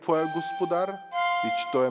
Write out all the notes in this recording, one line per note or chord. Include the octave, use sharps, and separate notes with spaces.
G5
F5 C6